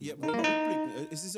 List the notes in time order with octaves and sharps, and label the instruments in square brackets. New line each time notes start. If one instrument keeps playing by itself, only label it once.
[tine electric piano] D#4
A#4
A#3
E4
D#4